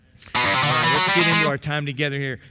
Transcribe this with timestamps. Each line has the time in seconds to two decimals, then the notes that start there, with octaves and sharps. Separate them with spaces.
0.36 B2
0.45 G2
0.54 C3
0.63 D3
0.72 D#3
0.84 E3
0.97 F#3
1.09 G3
1.21 G#3
1.33 G#3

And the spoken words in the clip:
All right, let's get into our time together here.